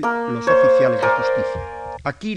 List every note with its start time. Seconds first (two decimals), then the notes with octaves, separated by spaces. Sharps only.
0.03 A#3 A#4
0.47 C5 C#5
1.02 A#4 C5 D5 G#5